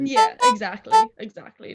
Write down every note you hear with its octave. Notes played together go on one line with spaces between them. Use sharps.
A4
B4
A4